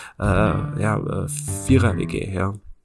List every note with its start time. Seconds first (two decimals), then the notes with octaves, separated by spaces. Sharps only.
0.25 D3
0.35 E3
0.46 D3
1.48 G2
1.69 F#2
1.89 E2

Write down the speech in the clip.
äh, ja, äh, Vierer-WG, ja.